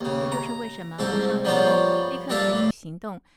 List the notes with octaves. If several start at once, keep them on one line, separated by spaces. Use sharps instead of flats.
D#2 C#3
A#5
C2 G#2 C4 A4
F3 G3 A#3 B3 C#4 F4
G3 A#3 D4 A4 E5 F5
A2